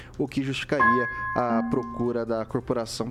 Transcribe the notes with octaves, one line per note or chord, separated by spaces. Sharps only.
C6 G#6
A#3